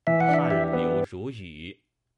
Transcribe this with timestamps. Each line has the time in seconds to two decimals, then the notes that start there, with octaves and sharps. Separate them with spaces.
0.07 E3 E5
0.21 F#5
0.28 D4
0.34 E5
0.51 G4 E5
0.73 B3